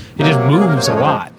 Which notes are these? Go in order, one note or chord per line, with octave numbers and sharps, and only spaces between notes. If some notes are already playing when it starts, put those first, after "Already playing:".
C3 F#3 A#3 D#4
C3 F#3 A#3 F4
G#4
A#4
C5
F#2 C#3 F3 G#3 C#5
C#5
C5